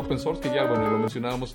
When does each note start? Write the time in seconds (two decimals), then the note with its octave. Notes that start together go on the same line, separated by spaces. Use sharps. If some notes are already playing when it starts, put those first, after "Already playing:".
Already playing: C#4
0.44 D4
0.59 D#4
0.74 A4
0.86 G#4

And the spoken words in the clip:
open source, que ya, bueno, lo mencionábamos